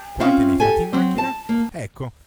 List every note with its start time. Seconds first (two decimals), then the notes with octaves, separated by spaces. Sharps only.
0.20 C4 C#4 F4 E5 F5
0.60 G4 A4 G#5
0.93 F#3 C4
1.18 A5
1.49 A#3